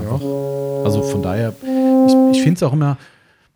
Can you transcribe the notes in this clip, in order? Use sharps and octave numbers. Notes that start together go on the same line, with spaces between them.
C#3
C4